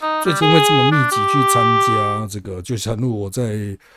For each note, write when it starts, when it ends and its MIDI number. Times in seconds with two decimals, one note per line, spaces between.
0.02 0.24 63
0.25 0.38 55
0.42 0.91 68
0.92 1.09 62
1.12 2.21 67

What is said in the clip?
最近会这么密集去参加这个，就像我在